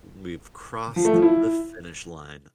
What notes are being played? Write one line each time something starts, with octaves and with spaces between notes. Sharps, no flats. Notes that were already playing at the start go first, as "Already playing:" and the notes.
F3
A3
F3
E4